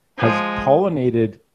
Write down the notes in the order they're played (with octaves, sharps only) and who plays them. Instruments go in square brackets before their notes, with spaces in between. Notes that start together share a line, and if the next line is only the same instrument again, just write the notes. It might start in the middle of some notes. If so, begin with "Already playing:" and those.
[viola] F3 G#3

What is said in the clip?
has pollinated